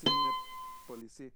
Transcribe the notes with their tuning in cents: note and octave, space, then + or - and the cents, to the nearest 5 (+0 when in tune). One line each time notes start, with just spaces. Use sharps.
C6 -30